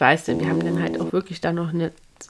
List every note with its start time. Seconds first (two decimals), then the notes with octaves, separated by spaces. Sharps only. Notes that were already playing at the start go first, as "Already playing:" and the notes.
0.28 E2
0.41 F#2
0.56 E2
0.70 F#2
0.84 E2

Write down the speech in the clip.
weiß, wir haben dann halt auch wirklich da noch eine